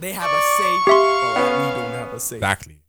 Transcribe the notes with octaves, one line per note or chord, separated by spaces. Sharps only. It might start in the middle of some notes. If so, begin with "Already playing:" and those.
D5 C#6
G4 E5 F5 C6
B3 C#4